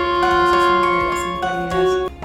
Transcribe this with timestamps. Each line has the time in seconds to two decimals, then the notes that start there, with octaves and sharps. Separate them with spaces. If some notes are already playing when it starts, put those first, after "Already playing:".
Already playing: F4 C#5
0.23 F#5
0.53 C#5
0.83 C#6
1.12 C#5
1.42 F#5
1.71 F#4 C#5